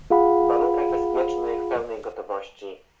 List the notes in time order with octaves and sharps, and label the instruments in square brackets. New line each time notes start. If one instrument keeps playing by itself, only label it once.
[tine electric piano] F4 G#4 F5 F#5 B5